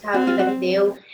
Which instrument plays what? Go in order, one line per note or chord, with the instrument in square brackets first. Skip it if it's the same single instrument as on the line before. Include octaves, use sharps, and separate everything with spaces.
[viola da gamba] C4 [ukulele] F#4
[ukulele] F4
F#4